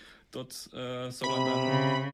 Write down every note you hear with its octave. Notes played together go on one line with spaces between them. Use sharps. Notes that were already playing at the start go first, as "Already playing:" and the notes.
C3 B5
C#3